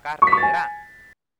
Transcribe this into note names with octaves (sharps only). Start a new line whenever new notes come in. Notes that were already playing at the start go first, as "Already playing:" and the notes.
C#6
B6
C#6
A6
G#5